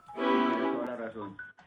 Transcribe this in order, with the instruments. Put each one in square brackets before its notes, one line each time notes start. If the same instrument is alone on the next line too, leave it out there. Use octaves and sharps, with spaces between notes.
[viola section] B3 C#4 E4 G4 B4